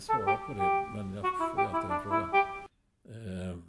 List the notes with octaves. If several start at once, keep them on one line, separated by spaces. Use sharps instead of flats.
A4
G4
G4
F#4
E4
G4
E4
D4
E4
G4